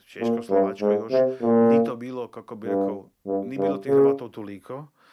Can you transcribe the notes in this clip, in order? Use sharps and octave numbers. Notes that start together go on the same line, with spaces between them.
A#2
G2
G#2
C3
A#2
G2
G2
G2
C#3